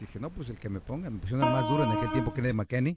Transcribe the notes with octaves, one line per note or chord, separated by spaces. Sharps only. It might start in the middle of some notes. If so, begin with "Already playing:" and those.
D#4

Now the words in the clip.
Dije, no, pues el que me ponga. Me pusieron al más duro en aquel tiempo, Kenneth McKenney.